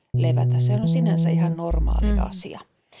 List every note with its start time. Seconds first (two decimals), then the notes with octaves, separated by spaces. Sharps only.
0.14 B2
0.83 E3
1.71 A1